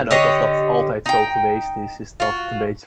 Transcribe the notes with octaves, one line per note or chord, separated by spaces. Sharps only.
D3 G4 C#5 D#5
D#4 G5
F4 F#4